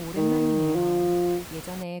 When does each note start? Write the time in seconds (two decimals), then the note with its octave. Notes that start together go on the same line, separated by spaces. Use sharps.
0.17 D#3
0.76 F3